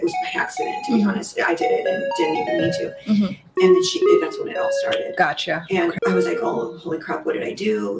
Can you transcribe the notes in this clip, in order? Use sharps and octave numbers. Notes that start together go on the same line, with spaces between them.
G#5
F#5
F#5
G#5
F#5
C#5
A#5
G#5
F#5
D#5
C#5
F#4
F#4
G#4
C#5
A#4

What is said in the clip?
It was by accident, to be Mhm. honest. I did it and didn't even mean to. Mhm. And then she, it- that's when it all started. Gotcha. And I was like, oh, holy crap, what did I do?